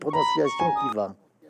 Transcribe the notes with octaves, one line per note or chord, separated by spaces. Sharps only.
C#6
A#5 B5
C#6
G#5
D#6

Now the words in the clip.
prononciation qui va.